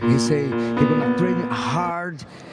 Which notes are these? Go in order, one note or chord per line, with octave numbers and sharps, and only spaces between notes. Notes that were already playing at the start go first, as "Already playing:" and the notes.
A#2
A#2
A#2
B3
B3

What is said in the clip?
He say he gonna train hard,